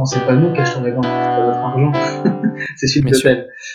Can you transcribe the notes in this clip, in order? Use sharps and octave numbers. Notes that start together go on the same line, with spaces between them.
B2 B3 D4 G4
F4
B2 B3 D4 E4
D3 G3 C4 E4